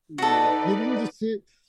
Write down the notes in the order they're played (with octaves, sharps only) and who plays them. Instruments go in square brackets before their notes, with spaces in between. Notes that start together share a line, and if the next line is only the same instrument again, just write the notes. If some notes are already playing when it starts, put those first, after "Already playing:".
[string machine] D#4 B4 D5 [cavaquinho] F#4 A4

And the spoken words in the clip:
Ee, birincisi